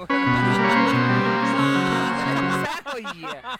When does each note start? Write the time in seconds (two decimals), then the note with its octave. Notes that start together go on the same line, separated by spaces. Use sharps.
0.10 C#4 B4
0.26 B2
0.42 G3
0.59 A#3
0.64 C#5
0.76 C#4 C5
0.93 B2
1.09 G3
1.25 A#3
1.42 C#4
1.58 C#3
1.75 F#3
1.92 A#3
2.09 C#4
2.26 C#3
2.42 F#3